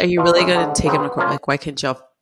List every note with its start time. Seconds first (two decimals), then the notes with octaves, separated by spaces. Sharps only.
0.17 B2 F4
0.36 G#3 C#4 D#4 E4
0.55 G#2 D3 F#5 A5
0.86 C#3 F#3 C4
1.00 B3
1.18 F3 A#3 C#4 F4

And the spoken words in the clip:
Are you really going to take him to court? Like, why can't y'all